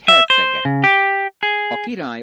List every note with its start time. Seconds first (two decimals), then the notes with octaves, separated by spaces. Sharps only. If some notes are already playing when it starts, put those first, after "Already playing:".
0.08 E5
0.30 C5
0.65 C#3
0.84 G4
1.43 G#4